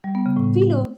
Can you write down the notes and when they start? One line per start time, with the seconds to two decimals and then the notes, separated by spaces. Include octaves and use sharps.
0.04 G3
0.15 B3
0.26 C#3
0.37 A2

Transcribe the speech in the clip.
Filo,